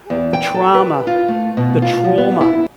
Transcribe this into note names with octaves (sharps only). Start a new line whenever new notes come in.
E2
G5
A4
B4
F4
A3
B2
F4
F3
B3
E4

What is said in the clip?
the trauma, the trauma